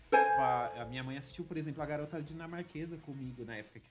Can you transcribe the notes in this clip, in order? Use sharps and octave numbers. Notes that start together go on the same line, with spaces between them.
A4 C5 G#5